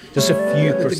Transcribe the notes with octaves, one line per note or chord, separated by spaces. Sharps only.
G3 A3 C#5
D5
B3 C#4
C#5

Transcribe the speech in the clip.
Just a few yeah, but percent.